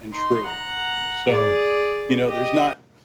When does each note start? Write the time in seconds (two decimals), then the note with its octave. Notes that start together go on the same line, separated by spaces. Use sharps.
0.13 D#4 C6
0.44 F#5 A#5
1.28 G#4 D5
2.26 G4 D#5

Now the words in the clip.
and true. So, you know, there's not,